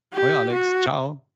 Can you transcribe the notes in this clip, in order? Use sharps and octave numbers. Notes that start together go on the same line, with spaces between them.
G4
F#4